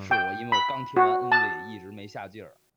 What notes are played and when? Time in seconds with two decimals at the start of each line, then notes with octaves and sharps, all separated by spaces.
0.11 G5
0.52 B5
0.97 F#4
1.32 A5